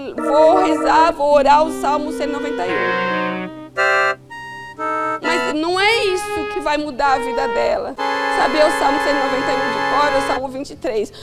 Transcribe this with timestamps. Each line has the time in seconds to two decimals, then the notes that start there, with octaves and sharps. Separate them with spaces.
0.18 D#4 A#4 D5 E5
1.63 G4
2.10 A#4 B4
2.69 F#3 C5
3.09 D#4
3.77 G4 C5 D5 E5 F6
4.31 A#5
4.79 D#4 A4
5.24 B3 E5 A5 B5 F6
5.81 G#4
7.06 A#4
7.98 C#4 G#4 A4 B4 A5 C6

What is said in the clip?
vou rezar, vou orar o Salmo 191. Mas não é isso que vai mudar a vida dela. Saber o Salmo 191 de cor, o Salmo 23.